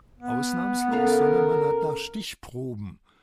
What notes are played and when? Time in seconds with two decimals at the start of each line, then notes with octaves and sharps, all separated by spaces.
0.20 B3
0.92 C#3 A4 A#4 F5